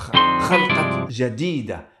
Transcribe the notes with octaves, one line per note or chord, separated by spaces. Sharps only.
F2 D3 C4 D#4 C6
F#3 B3 B4
G2 C3 F3 G#3 E4 D5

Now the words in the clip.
خلقة جديدة